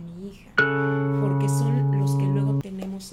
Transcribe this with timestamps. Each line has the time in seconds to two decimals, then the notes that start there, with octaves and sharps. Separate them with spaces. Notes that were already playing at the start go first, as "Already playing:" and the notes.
0.58 C#3 A4 F#6